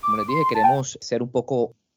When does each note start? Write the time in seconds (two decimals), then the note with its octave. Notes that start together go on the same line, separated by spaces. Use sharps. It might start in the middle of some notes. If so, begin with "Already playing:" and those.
0.03 D6
0.28 C6
0.54 A5
0.64 G5